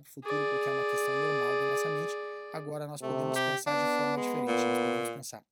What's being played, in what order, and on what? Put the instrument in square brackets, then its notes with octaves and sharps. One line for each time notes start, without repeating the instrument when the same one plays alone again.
[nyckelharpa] G#4 D5
[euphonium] C3 [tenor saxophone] A3
[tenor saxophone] G4
[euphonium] B3 [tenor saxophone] D4
[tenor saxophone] G#3
A#2